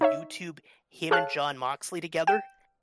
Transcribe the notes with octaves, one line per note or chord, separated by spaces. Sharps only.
D#4 C#5 E5
G#4 A4 C#5 F5 A5 F#6
G5 E7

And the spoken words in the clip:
YouTube him and Jon Moxley together